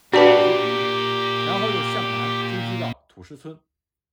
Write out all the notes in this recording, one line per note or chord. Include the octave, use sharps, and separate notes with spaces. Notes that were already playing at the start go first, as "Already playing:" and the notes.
A#2 D4 F#4 G4 B4 D5 A5